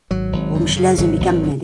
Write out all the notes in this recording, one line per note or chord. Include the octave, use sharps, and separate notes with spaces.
G#1 F#3
G#1
F#2
C#3
G#1 F#3
G#1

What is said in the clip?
ومش لازم يكمل